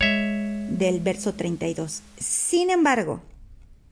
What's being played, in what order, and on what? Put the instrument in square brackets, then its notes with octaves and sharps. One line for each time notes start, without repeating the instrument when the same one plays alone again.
[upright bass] G#3 [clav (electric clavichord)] C#5 E5